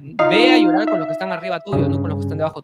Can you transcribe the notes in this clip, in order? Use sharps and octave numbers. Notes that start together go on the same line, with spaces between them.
D#4 F4 F5
E5
G2 C#3